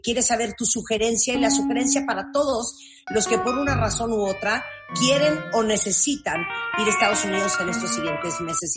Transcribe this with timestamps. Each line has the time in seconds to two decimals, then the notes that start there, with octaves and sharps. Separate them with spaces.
1.35 C#4
3.07 F#5
3.26 F#4
3.47 D#6
3.68 G1
4.26 D5 D#5
4.89 D#3 F3 B3 C#6
5.14 F4
6.35 G4
6.50 A#4
6.74 F4
6.87 F#4
7.00 F5
7.13 D#4
7.34 F#4
7.54 F6
7.68 A#3
7.82 D5
8.07 E4
8.22 E6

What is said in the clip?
quiere saber tu sugerencia y la sugerencia para todos los que por una razón u otra quieren o necesitan ir a Estados Unidos en estos siguientes meses